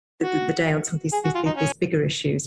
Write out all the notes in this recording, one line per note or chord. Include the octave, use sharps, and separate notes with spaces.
F#4
G#4
F#4
F4
D#4
C#4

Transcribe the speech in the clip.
the, day on some of these, these, these bigger issues.